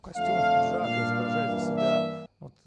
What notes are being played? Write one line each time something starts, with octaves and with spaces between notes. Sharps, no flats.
F2 D3 F3 A3 F5
A#2 G3 D4 F5
F5
G2 E3 A#3 D4
E5